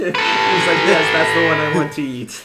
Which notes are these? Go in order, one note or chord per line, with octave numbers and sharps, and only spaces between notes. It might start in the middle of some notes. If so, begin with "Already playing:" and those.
A4 B4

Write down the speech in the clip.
he's like, yes, that's the one I want to eat.